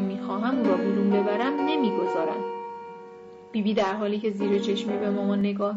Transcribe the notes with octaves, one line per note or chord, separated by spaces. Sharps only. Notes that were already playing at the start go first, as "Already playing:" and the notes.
Already playing: G3 B3
D4
A#3 C#4
F#4 A#4
F#4 A#4
F#4 A#4
A#3 C#4
G3 B3